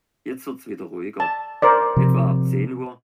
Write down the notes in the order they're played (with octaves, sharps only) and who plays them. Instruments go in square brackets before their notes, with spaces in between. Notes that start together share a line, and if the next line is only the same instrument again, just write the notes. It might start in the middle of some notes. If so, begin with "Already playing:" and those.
[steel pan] A5
A#4 C5 D5
[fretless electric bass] C3 F3